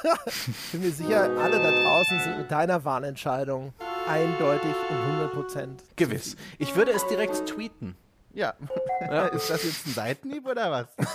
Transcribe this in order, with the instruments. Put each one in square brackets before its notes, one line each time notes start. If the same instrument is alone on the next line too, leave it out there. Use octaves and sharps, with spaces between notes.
[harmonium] G#2 B2 D#4
[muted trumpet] A5
[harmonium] D2 E5 F#5
[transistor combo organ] F4 [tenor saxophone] F#4 [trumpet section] A4
[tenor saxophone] C#4
[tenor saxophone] F#3 [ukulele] B5
[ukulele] D#4 A4
[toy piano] C5
F#5
D#6
A4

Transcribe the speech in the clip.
ich bin mir sicher, alle da draußen sind mit deiner Wahlentscheidung eindeutig und 100 Prozent. Gewiss. Ich würde es direkt tweeten. Ja. ja. Ist das jetzt ein Seitenhieb oder was?